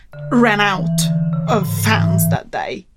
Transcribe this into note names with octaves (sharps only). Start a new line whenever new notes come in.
D3
E3
D3
C#3
A2
G#2
A2
E3